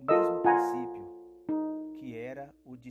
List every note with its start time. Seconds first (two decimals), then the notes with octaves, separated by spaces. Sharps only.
0.08 F4 A4 A#4 D#5 E6
0.44 F4 F#5 G#5 A#5
1.49 D#4